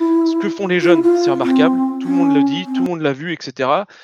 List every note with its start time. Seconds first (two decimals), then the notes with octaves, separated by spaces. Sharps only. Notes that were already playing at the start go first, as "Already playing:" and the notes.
Already playing: E4
0.82 F4
0.92 E4
1.03 F4
1.43 C4
2.04 C#4
2.66 C4